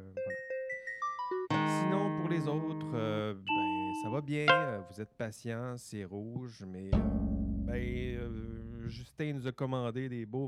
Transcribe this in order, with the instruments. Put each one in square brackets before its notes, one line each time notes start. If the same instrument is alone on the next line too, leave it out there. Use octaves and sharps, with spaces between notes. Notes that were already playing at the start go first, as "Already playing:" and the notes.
[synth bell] C5
A#6
C5
B6
A#6
D6
B5
F#4
[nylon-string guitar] D#3 G#3
[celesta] D#4 A5 E7 F#7
[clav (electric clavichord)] C5 F5
[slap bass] F#1 C#2 A3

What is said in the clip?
voilà. Sinon, pour les autres, euh, ben ça va bien. Euh, vous êtes patient, c'est rouge, mais euh, ben, Justin nous a commandé des beaux